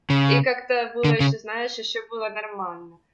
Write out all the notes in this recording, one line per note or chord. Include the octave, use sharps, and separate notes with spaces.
C#3
D3
C#3